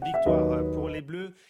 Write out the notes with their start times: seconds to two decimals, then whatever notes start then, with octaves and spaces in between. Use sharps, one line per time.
0.02 F#5
0.14 E5
0.26 D#2 D#3 F#3 B4 D#5